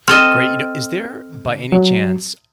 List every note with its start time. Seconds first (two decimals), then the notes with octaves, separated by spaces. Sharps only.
0.08 C4 A4 D#5 F6
1.72 F#3